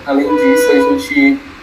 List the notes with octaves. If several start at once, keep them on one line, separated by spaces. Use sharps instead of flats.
B4